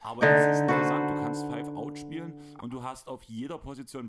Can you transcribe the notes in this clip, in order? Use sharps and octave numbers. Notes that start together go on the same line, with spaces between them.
D3 D#4 G5
F#4 A4 B4 C5